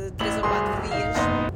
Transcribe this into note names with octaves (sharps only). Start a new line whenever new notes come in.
A1 E4 F#7
D1 C2 G#4 C6
E1
D#4 F5
F#1 B3 D#4 C6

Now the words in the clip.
três ou quatro dias,